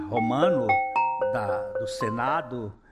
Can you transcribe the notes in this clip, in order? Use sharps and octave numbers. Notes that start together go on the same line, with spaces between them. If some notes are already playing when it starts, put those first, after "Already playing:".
Already playing: D#4
G5
C5
G5
A#5
C5
C5
C5
C6
D#5